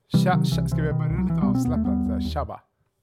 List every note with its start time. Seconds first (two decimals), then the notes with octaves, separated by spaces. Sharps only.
0.14 C3 E3 G3
0.33 C3 D#3 F#3
0.52 C2 E3
0.71 C3 E3
0.91 B2 D#3
1.10 C2
1.18 F#3
1.29 C2 E3
1.42 G3 B3
1.48 B2
1.55 C4
1.65 D#2 B3
1.76 A3
1.85 D#2 G3 B3
2.06 D#2
2.25 D#2